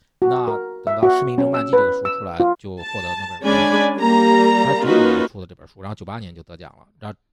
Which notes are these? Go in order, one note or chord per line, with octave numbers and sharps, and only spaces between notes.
F#4
A#4
E5
F#4
C#4
E6
B4
E6
F4
A5
G#3 C#4 D4 D5 G#5 B5
G3 A#3 A#5
A#3 C#4 D#4 F4 F#4 B4